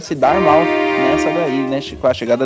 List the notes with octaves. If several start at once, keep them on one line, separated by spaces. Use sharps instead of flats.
D#4 F4 G4